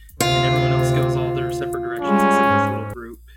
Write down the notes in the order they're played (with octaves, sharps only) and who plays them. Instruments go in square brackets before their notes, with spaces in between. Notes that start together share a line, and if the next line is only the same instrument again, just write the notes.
[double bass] D2 C3 [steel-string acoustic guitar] F4
[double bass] G3 G#3 [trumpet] C#4
[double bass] G#2